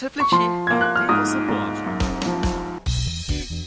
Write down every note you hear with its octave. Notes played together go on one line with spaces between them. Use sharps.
C#6
F3 C6
A#3 G#6
F#6
F6
G#2 D#6
G#2
F#2
F3